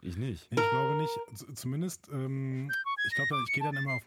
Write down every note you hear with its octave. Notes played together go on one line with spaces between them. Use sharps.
A#4
G6
C#6
G#6
A#6
D6
C#7
A5
A6
C7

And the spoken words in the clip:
Ich nicht. Nee, ich glaube nicht. Z zumindest, ähm, ich glaube, ich gehe dann immer auf